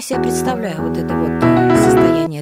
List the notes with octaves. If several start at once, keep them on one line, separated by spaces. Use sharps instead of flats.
E2 F#4
F#3
E2
E2
B2 E4
F#4
E4
C#2
F#4
E4